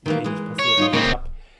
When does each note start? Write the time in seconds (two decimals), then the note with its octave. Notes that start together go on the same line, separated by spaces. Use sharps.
0.06 D#3 E3 A#3
0.24 E3 G#3
0.59 C#5
0.77 D#4 F4 D#5
0.93 C#3 A#3 C4 D#5